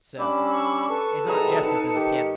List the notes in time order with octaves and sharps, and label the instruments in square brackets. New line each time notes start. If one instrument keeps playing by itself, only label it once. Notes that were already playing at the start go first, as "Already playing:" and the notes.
[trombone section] G3 C#4 D4 [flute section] B5 D6 E6
[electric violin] C#6
[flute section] A4 B4 A5
[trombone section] C2 D#3 F#3 [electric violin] G#4 A#5
[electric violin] D#4 C#7
[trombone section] D#3 G4